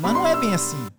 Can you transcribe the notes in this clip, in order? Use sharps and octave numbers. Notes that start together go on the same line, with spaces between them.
B2 G3 D4 B5
C6
E6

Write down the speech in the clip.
Mas não é bem assim.